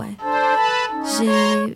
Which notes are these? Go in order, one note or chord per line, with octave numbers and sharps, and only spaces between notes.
D4 A4 C5
B4 A5 B5
C#4 D#4
C#5 A#5 C6